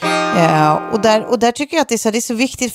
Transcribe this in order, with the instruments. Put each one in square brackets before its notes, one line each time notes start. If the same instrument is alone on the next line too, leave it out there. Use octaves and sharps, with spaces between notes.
[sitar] F3 D#4 G4